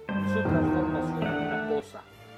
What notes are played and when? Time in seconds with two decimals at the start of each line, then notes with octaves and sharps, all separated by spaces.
0.09 G2 C5
0.45 E2 D#3
1.22 A3 D4 F#5